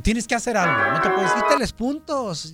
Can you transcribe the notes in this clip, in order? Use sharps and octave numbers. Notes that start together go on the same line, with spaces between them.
C4 D4 E4 C#5
C4 G4 E5 G5
F#4 C#5 C6
G#3 B4 B5
A3 D#6